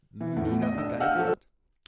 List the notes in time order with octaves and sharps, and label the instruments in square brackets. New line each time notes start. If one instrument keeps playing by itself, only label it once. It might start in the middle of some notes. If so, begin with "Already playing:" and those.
[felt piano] E3
E2 A2
D#5
D4 E6
D#5 F5 F#5 E6 F6 G6
F3 F#3 F#4 A4